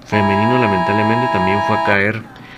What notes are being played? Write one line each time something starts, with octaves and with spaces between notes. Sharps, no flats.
E4 G#5 A#5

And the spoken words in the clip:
Femenino lamentablemente también fue a caer